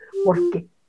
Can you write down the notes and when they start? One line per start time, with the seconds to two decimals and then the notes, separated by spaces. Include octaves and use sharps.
0.14 G4
0.35 F4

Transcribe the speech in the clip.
Porque